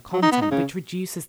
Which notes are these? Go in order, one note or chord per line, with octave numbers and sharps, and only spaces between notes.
F#3
D#4
B3
D#4
C#3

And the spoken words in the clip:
content, which reduces